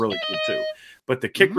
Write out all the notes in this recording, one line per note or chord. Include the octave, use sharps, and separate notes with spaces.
E5
D#5
D#5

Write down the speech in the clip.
really good too. But the kick mm-hmm.